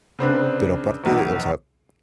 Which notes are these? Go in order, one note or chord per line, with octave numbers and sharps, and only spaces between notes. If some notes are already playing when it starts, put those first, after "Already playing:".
C#3 C4 D4 B4
B1 E2